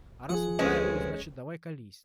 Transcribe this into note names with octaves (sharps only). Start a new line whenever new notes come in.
F3 G#4 F#5
D2 G2 G#3 C4 C#4